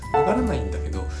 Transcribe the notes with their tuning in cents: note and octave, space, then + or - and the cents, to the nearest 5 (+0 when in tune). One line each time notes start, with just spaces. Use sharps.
A4 +0 F#5 +0 A5 +0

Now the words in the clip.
分からないんだけど